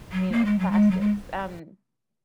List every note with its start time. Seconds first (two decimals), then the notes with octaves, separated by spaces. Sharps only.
0.12 F#3
0.32 A#3
0.45 G#3
0.58 F#3
0.71 G#3
0.90 F#3
1.00 G#3